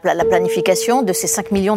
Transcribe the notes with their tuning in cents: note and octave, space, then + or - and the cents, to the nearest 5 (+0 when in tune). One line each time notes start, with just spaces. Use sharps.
A4 +45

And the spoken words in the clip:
la, planification de ces 5 millions